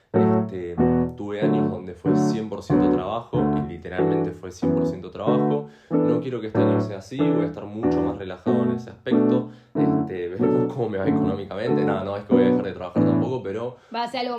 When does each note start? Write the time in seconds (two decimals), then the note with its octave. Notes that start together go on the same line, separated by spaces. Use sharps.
0.14 A2 F#3 A3 F#4 A4
0.77 E2 B2 B3 F#4
1.42 D3 F#3 A3
2.06 D3 F#3 A3
2.70 D2 D3 F#3 B3
3.34 D2 D3 A3
3.98 E3 D4 F#4 A4
4.62 F#2 E3 B3
5.27 D3 A3 F#4 B4
5.90 E3 B3 D4 A4
6.55 A2 F#3 D4 B4
7.19 E3 D4 A4
7.83 E2 E3 D4 F#4
8.46 B2 A3 F#4
9.11 B2 A3 D4 A4
9.75 F#2 D3 A3 E4
10.39 B2 F#3 D4 A4
11.04 F#2 D3 A3
11.67 D3 A3 F#4 A4
12.31 B2 F#3 B3 D4 B4
12.96 A2 E3 B3 D4